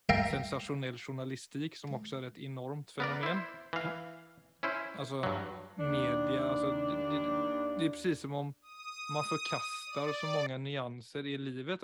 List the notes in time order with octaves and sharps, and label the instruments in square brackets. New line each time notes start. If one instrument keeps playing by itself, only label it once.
[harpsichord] A#4 E5 F5 G5 A5
[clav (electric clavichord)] B3 A#4 D5
E4 C5
E3 F5
C#4 E4 C5
G2 F#3
[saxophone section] D#2 D4
[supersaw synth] D#6
D5